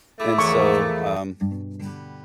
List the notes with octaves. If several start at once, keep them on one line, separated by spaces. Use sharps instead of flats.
A3 E4 G#4 D6 E6
E2 F3 A#4 C#6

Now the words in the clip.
And so, um,